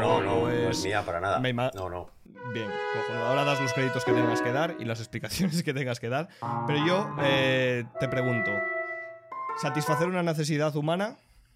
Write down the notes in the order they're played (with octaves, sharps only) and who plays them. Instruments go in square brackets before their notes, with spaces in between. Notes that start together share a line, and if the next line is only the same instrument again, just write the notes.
[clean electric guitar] F2 D#3 E3 C#4 C#5 A#5
[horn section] B4
[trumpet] G#4
E5
[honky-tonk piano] D#4 F#4 [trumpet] C#5
[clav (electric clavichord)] A#2 C#3
D3 G#3 G#4
G#1 B2 E3 D#4 E5 A5
[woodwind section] F4 F#4 E5
[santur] C6
A4
F#5
B4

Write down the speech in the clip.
no, no, es... no es mía para nada. no, no. Bien, cojonudo. Ahora das los créditos que tengas que dar y las explicaciones que tengas que dar, pero yo eh, te pregunto, satisfacer una necesidad humana,